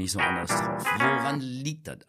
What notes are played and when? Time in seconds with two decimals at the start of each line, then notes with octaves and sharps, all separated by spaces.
0.19 F#4 G#4 A#4 B4 F#5 G5
0.49 A#2 E3 G3 D4
0.85 C4 G#4 B4
1.00 A#3 B3 C#4